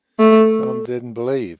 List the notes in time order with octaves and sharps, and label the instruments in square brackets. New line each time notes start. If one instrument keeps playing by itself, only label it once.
[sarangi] A3